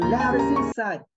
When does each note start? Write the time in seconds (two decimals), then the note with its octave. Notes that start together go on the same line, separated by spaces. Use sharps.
0.02 D#2 A#5
0.20 G#5
0.30 C#3 G3 A#3 C#4
0.39 A#5
0.56 C#6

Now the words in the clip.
loudest inside,